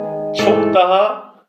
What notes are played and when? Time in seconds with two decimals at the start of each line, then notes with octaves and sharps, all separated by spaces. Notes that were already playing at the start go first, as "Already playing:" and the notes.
Already playing: D#3 G#3 B3 G#4
0.39 G#2 E3 A3 A4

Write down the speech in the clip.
çok daha